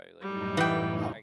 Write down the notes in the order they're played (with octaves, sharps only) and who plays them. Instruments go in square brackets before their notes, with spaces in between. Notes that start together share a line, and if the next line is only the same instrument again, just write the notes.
[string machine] F#2 A2 D#4 [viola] G3
[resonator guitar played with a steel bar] E3 [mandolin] B3 G5